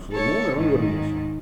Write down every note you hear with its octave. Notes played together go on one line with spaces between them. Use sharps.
A4 C#5
G#2 D#3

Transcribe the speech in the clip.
Шлома умер, он вернулся.